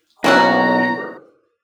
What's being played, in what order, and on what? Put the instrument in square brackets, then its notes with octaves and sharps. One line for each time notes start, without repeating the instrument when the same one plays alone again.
[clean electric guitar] B1 [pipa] A#3 C#4 F#4 [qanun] E4 F#5 A5 [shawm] A#5